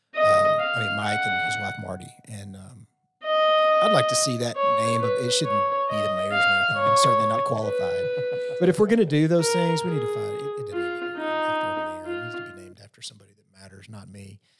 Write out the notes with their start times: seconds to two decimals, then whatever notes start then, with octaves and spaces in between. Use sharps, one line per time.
0.15 D#5
0.59 F5
1.03 F#5
3.24 D#5
4.56 C#5
5.00 B4
5.44 C#5
5.88 D#5
6.32 F5
6.76 C#5
7.64 B4
9.40 A#4
9.85 G#4
10.73 F4
11.17 D#4
12.05 F4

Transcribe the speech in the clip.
um, I mean, Mike and his wife Marty. And um, I'd like to see that name of it shouldn't be the mayor's marathon. I'm certainly not qualified. But if we're going to do those things, we need to find it. It doesn't need to be named after a mayor. It needs to be named after somebody that matters, not me.